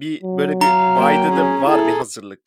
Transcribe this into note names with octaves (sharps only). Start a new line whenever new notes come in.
F#3
F5 A#5
A#3 G5
C#4 G#4
E4 G#4 A4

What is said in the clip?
Bir böyle bir Vayda da var bir hazırlık.